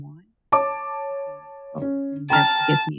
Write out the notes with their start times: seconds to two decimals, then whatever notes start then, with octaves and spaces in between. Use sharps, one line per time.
0.52 C#5 A5 D6
1.82 C#4
2.30 G5 A5 A#5 F6